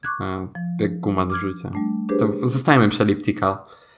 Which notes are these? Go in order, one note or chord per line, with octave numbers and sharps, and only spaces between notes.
C#6 D6 F#6 G#6
F3
D6 F6 G#6
G3 A3 D4
D4 G4 G#4 B4 C5